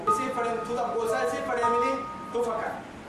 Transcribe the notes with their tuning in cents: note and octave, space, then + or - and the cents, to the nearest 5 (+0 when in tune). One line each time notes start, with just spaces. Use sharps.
A5 +0 D#6 +0
E5 -20 C#6 +0
A#5 +0 D#6 -5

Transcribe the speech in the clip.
يصير فرن تدب وسا يصير فرن ملي تفكا.